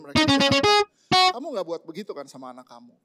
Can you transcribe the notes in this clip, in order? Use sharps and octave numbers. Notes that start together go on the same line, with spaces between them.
D#4
C#4
C#4
C#4
G#4
F#4